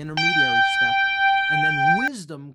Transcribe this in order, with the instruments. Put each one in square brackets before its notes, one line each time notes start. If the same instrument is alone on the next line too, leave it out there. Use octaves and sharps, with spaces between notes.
[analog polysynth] G5